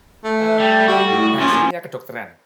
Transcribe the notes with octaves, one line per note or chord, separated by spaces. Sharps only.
A3
G3
G3 F#4
A2
A#2 F3 C#4